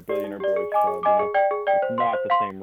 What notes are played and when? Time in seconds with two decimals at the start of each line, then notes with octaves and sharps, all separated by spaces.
0.09 G4 D5
0.24 D#4
0.40 G4 D5
0.56 G#4
0.72 D#5 G#5 D6
0.87 G#4
1.03 D#5 G#5 D6
1.19 G#4
1.34 D5 G5
1.51 G#4
1.67 D5 G5
1.82 C5
1.98 F5 C6
2.13 C5
2.30 F5 C6